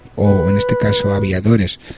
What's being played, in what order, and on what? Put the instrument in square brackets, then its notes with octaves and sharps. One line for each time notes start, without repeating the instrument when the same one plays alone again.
[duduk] B4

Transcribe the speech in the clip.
o en este caso aviadores